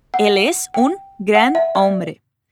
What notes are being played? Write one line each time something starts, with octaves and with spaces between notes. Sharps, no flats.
F#5
G5
F#5
E5
D5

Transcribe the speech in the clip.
Él es un gran hombre.